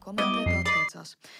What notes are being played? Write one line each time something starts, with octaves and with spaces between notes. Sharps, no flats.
G3 B3 E4 D#5 D6
F2 C7
D5 D#5 B5 D#6 C7